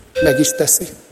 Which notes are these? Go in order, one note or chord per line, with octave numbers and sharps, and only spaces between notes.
C5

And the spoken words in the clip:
meg is teszi,